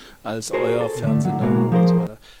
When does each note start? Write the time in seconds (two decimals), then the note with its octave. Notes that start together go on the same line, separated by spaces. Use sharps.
0.53 F#4 G#4 A#4 C5 C#5
0.81 A4
1.03 D3 A3
1.25 D3 F#3
1.41 B2 G#3 A#3 F#4
1.72 F3 G#4 A#4 C5